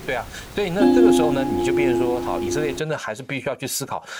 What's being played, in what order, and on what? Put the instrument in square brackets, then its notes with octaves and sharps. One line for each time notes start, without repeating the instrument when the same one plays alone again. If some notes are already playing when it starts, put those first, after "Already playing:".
[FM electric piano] C4 D4 F4 G#5